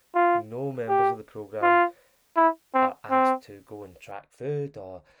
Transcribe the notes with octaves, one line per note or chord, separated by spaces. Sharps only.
F4
G4
F4
E4
C4
C4